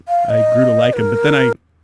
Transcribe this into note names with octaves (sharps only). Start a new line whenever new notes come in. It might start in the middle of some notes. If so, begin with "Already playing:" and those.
F5
F5
D#5
B4
A#4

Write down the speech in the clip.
I grew to like him but then I